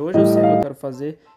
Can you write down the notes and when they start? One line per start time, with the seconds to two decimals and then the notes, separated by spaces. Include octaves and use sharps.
0.14 A2 G3 D#5
0.36 D#5
0.43 F5